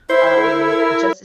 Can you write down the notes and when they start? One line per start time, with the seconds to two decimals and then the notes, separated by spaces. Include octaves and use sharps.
0.09 E4 C5
0.27 C5
0.37 A4
0.44 A#4
0.61 A4
0.78 A#4